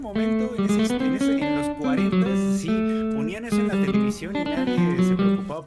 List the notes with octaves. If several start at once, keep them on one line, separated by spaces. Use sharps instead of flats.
A3
G3
G#3
A3
B3
C4
C#4
D4
C4
G3
F#3
G3
A3
G#3
G3
G3
G#3
D4
D4
C4
B3
F3
F#3
G3